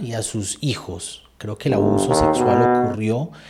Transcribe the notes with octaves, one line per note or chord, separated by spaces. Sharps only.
G1
D#2
B2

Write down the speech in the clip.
y a sus hijos. Creo que el abuso sexual ocurrió